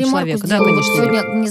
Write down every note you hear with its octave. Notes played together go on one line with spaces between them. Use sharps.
G#3 A4 C5 D6
F5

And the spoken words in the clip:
ремарку человека. Да, сделаю? вот конечно, сегодня Вер. мне